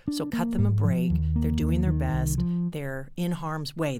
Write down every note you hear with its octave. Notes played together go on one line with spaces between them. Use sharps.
D4
A#3
G#2
F3
D#2
A#3
D#2
D#3
C2
F3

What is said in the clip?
So cut them a break. They're doing their best. They're in harm's way.